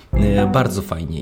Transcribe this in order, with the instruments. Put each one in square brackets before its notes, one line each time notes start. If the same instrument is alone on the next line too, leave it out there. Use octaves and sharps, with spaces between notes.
[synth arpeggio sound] A#1 C7 [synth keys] C3 E3 B3
[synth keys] F#3 B3 F#4 [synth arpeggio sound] F#5 G5 A#5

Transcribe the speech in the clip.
e, bardzo fajnie.